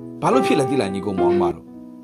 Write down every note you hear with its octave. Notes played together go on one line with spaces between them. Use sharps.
G4
F4